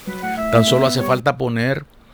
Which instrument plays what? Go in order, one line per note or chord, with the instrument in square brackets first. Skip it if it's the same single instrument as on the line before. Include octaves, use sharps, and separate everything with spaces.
[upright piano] F#3 [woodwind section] B4
[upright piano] A2 [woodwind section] F#5
[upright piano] A2 [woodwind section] E5
[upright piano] A2
B3
B3
[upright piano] G3 [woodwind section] C#5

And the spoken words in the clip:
Tan solo hace falta poner